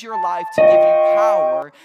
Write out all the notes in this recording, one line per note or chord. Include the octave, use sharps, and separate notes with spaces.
A5
F4 D#5 G5 C#6